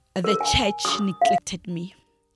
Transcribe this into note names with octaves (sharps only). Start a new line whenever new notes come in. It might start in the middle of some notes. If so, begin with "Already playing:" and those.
A#4
G#5
D#6
F5